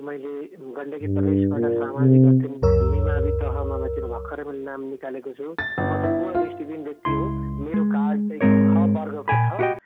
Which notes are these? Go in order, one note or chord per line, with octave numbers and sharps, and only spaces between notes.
G2
A#2
C3
C#2 F#2 A#4 C#5 E6
A6
G1
E4
F4
C#2 E4 C6
G#3
G#2 G#3 C4 A#4 C#5
A#2 G5 G#5 B5
E4 F#4 G4 A#4 D#5 G5